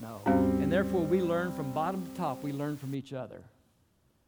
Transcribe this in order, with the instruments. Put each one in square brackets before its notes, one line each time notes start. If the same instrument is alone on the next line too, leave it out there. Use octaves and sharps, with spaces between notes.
[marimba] D#2 G#2 [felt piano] G3 C4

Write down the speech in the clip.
know. And therefore, we learn from bottom to top, we learn from each other.